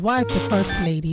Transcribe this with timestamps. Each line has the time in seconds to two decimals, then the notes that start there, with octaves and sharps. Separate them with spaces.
0.17 G#2 A#4
0.30 C#4 A4
0.50 B2 D3 F#3
0.69 G5 A6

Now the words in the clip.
wife, the first lady.